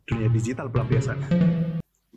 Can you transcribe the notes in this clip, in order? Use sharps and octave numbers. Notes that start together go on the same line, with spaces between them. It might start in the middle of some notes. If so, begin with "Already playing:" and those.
A#2
B2
C#3
F3
E3